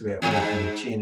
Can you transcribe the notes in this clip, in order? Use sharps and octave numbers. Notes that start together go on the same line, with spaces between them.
E2
F2
G#2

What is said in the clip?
about working with Jen